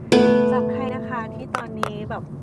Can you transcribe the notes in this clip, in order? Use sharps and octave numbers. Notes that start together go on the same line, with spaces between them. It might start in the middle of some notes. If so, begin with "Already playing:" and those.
A3 B3